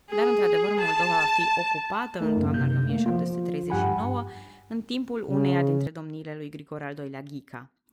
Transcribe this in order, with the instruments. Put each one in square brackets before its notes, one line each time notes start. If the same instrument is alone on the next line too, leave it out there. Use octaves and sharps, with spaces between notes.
[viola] G#4
A5
[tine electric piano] A3 D#4 A#4
F#2 C#3 A#3
C3 G6
A3 A#3
F3 F4
G2 G4 F#5 G#5 B5
[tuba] C#3